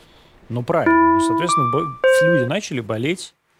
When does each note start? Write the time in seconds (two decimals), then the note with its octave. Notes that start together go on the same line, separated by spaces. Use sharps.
0.86 E4
1.49 D6
2.04 C5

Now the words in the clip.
Ну, правильно. Ну, соответственно, люди начали болеть